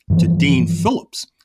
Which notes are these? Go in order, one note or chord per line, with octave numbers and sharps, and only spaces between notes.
G2 E3 F3